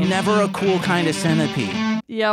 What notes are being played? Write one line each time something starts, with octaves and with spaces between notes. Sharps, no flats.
F3
A3
G3
F3
D3
D3
G3
A3
G3
G3
A3